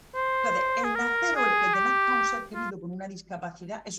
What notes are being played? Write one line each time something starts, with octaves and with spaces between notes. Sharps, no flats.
C5
G#4
A#4
G#4
G4
F4